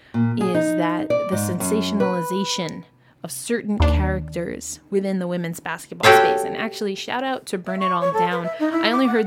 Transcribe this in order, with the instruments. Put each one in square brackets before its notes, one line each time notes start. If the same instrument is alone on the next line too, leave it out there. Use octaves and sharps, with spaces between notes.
[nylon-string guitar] A#2
G#4
D#4
D5
G#2
F#2
B4
[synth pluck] D#2 D4
[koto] F#4 G4 A4 C#5 F5
[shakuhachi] E5
C#6
C#5
A4
B4
E5
D#4
E4
D6
F#5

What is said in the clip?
is that the sensationalization of certain characters within the women's basketball space. And actually, shout out to Burn It All Down. I only heard